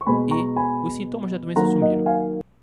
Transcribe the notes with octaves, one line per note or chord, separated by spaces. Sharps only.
C#6
B2 G#3 G#5 B5
A#5 C#6
G#5 B5
D#3 F#3 A#3 F#5 A#5
D#5 F#5
F5 G#5